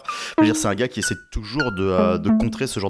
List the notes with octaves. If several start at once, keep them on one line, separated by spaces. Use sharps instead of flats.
D6
D#4
F#6
F6
G#3
A3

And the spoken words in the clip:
Je veux dire, c'est un gars qui essaie toujours de, euh, de contrer ce genre